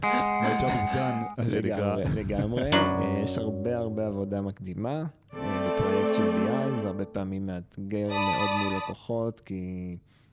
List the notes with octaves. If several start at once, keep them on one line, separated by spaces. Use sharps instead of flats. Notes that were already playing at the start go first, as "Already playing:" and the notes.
G#3 F#5
F#2 F#3 D4 B5
A3 C4 A4 D5
D5 A5 B5 D#6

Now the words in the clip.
my job is done, מה שנקרא. לגמרי, לגמרי. אה, יש הרבה הרבה עבודה מקדימה אה, בפרויקט של BI, זה הרבה פעמים מאתגר מאוד מול לקוחות, כי,